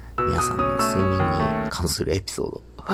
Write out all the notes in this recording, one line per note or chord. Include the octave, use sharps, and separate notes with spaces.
B2 E6
B2 D#6
C#4 D#6
A3 E6
C#4
D#2
A3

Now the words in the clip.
皆さんの睡眠に関するエピソード、